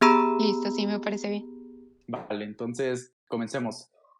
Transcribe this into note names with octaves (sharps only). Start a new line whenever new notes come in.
B3 G4 G#4 A#5 B5 E6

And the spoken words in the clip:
Listo, sí, me parece bien. Vale, entonces comencemos.